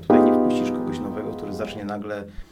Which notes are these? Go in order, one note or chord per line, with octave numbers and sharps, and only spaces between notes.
B3 D#4 F4 G4 G#4